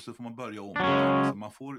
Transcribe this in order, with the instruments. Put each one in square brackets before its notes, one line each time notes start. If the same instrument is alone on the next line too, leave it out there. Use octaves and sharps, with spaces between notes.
[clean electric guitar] D4
F#3
C#4
C#3
G#3